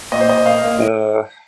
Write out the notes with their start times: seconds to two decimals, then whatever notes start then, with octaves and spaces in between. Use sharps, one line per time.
0.12 A#2 D#5
0.20 C5
0.29 A#2 D#5
0.46 A#3 F5
0.64 A#3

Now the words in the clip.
Äh,